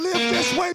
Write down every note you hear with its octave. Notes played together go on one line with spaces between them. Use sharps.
A#3
A#3
B3